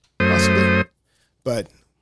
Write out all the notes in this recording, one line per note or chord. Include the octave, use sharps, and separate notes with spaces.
F#2 A3 C5 D#6